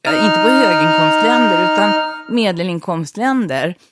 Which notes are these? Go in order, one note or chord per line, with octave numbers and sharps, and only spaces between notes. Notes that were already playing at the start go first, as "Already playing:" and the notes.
D#4 F6